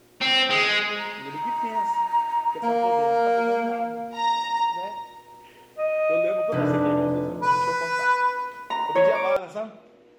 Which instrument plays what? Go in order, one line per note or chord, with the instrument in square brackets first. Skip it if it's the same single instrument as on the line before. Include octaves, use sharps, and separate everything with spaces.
[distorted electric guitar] C4
G#3
[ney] A#5
[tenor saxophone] A#3
[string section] A#5
[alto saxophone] D#5
[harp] F1 D#4 B4 [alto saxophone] D4
[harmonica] B4
[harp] A#5
C#5
D6